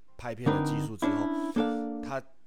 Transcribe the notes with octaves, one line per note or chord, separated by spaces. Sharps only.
D3 C4 D4 D#4 A#4 B4
C#4 D4 E4
A#3 D4 A4 D5 F5